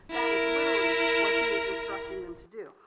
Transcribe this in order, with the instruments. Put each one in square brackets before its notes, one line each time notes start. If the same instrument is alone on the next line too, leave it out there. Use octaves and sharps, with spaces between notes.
[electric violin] E4 A#4